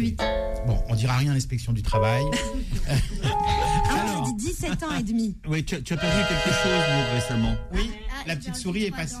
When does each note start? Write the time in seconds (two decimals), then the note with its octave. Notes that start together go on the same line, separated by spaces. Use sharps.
0.19 F3 A3 C#5
1.92 A4 C#5 B5
3.29 G#4 G#5 A5
5.98 G#4 B4 D#5 E5 F6 G6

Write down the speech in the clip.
8. Bon, on dira rien à l'inspection du travail. Ah, moi, Alors. je dis 17 ans et demi. Ouais, tu, as- tu as perdu quelque chose, nous, récemment. Oui, Ah, la petite souris est passée.